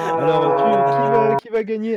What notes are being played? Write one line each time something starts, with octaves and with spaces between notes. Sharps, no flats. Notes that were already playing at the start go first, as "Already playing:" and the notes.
Already playing: E3
C#3